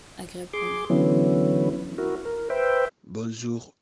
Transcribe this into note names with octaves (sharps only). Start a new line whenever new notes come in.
G#4 C6 D6
D3 E3 F#3 B3 C#4 E4
E4 F#4 A#4
A#4
B4 C5 E5 G5